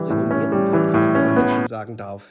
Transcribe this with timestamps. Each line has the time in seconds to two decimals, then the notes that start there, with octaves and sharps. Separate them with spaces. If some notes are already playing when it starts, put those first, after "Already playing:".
Already playing: E3 G3
0.10 A2
0.31 C#4
0.52 G3
0.73 E3
0.94 A2
1.15 C#4
1.36 B3